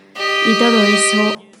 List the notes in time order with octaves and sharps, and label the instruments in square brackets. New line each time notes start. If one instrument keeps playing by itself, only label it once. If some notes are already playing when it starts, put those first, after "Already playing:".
[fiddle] G4 D#5